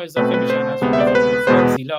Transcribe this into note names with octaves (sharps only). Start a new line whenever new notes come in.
B2 A3 C4 B4
B4
C5
D2 C3 G#3 B3
E5
D5
C5
B4
E2 B2 G#3 B3 C5
B4